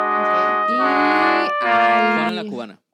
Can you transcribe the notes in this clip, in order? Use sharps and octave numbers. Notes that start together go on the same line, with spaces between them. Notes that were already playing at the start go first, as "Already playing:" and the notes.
Already playing: G#3 D4 F#4 D#5
G#3 D4 F#4
D5
A#3 F4